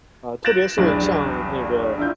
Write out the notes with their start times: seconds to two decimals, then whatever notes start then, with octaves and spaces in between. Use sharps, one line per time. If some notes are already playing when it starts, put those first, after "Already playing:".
0.44 F#6 A6 A#6 D7 E7 F#7
0.78 B1 E2 G2
1.97 A#1 E4 F4 G6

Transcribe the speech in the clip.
啊，特别是像那个